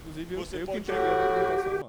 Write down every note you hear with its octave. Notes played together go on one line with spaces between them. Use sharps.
A2 F#4 G4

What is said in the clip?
Inclusive, eu, você eu que pode entreguei ir- a documentação lá.